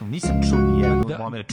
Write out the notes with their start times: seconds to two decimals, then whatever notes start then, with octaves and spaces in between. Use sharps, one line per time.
0.23 C#2 C#3 F3 G#3 F4 F5
0.53 F#4 F#5
0.83 F#4 F#5